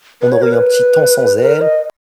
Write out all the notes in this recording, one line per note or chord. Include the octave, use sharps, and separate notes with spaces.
B4
C#5
A#4
B4
A#4
D#5